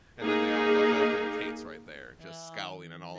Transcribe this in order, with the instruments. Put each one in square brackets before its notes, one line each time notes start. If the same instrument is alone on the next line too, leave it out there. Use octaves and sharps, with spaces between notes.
[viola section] A#3 D#4 G#4